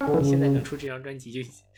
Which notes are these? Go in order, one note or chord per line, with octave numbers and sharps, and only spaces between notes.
C#4
D3
E3
C#3